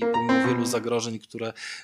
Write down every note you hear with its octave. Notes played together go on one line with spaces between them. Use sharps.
A#3
A#5
C4
B2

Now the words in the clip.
I pomimo wielu zagrożeń, które